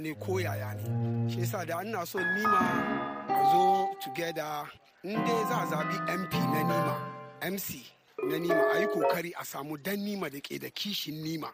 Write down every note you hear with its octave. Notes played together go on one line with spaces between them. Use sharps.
G#2
A#2
G#6
D#6
C#2
G4
F#3 C4 D#4 B4 C5 F5
E3
E5 D#6 F#6 A6 B6
C3 F3 G3 A#3 C4 A4
C5 D5 F6 F#6 G#6
F#4 A4
D#4 G#4 D#5 E5
A#4 C#5 F5 A#5